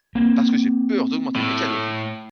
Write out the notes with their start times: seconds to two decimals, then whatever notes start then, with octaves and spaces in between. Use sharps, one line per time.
0.15 A#3 C4
1.36 A2